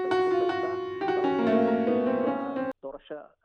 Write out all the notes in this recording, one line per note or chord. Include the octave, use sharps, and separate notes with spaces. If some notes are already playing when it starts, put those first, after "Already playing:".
Already playing: F#4
F#4
F4
F#4
G4
F#4
C#4
A#3
A3
A#3
A#3
B3
C4
C#4
C4